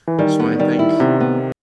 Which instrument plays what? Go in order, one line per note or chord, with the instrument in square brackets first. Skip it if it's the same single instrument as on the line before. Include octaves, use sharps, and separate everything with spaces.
[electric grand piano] E3
[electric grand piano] D#3 [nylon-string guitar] G3
[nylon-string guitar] B3
[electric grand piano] D#3 [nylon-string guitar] G3
[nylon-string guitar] E4
[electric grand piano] C3 [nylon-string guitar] B3
[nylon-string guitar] B3